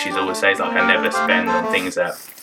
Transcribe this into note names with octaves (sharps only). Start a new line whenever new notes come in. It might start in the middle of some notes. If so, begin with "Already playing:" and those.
Already playing: D4
G4 C5
A3
C4 G4
A#3 C4
G4 A#4
A3 D4
G4 C5 F5
A#3 D#4
A4 C5
A3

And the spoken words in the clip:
She's always says like, I never spend on things that